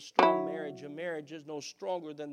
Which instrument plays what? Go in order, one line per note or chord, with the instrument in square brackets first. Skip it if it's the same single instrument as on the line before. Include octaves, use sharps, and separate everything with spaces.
[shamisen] F#3 E4